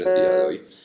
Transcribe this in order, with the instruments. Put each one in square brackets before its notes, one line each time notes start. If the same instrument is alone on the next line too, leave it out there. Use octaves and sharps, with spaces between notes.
[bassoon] F#3